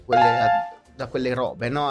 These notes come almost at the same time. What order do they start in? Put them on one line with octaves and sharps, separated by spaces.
F5 G#5 A5